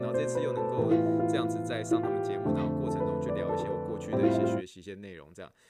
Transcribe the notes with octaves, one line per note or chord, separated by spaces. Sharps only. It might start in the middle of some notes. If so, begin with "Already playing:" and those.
Already playing: B2 A3 C4 D5
C5
B4
A4
A2 E3 B3 G4
F4
E4
F4
F4
G4
F2 D3 A3
A4
B4
D5
B4
A4
A4
B4
A2 G3 C4 E4 G4
F4
E4
F4